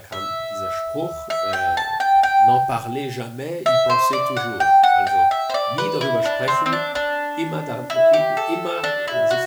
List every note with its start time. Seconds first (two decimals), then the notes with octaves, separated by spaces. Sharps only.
0.12 E5
1.30 E5
1.53 G5
1.77 A5
2.00 G5
2.23 G5
3.66 E5
3.90 C5
4.13 D5
4.37 F#5
4.60 G5
4.83 F#5
5.07 G5
5.31 E5
5.50 C5
5.54 D5
5.78 B4
6.01 E4
6.25 D4
6.48 C4
6.66 C4
6.73 D4
6.95 D4
7.90 E4
8.13 G4
8.37 A4
8.84 D4
9.08 E4
9.31 F#4